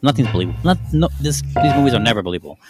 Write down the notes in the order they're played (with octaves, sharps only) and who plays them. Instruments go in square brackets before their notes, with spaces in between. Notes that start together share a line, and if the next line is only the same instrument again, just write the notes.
[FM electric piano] A2
B1
C#2
C#3
[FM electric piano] F#2 [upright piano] F5
[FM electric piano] D3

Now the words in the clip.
Nothing's believable. Not no this these movies are never believable.